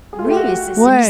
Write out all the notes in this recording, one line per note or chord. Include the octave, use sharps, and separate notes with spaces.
G#4
F4
A3
G4
F#4